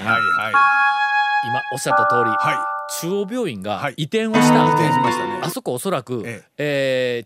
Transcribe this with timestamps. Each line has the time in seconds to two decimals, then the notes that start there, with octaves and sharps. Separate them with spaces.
0.09 E6 F6
0.54 G#5 C#6 F6
1.89 D5 G5 A5 D6 F6 F#6
4.34 D#3 B3 A4 B4 A#5
5.04 F4 F#4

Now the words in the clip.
や、はい。はい。はい。今おっしゃった通り、はい中央病院がはい。移転をした後、移転しましたね。あそこおそらく、ええ。